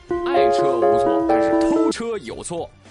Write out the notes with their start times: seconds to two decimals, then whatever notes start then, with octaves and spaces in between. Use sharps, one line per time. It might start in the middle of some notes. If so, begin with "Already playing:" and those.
0.11 F4
0.34 G#4 C#5 F5
0.58 F4
0.82 G#4 C#5 F5
1.06 E4
1.29 A4 D5 G5
1.53 E4
1.76 A4